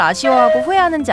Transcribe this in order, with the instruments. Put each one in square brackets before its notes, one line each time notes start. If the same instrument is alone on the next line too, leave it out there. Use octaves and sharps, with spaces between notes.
[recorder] E5
F5
D#5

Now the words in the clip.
아쉬워하고 후회하는지